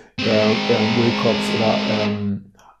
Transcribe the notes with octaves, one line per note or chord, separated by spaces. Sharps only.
G#3 C4